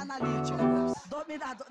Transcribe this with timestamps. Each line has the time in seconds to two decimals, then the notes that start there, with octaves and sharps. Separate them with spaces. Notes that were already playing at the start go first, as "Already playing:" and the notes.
0.20 E2 D3 F#4 E6
0.58 E3 B3 G4